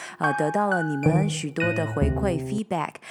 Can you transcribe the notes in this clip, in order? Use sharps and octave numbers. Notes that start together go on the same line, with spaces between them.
G#5 C#6 G6
F#6
D#3 D7
A2 F#6 A#6 D#7
D2 C3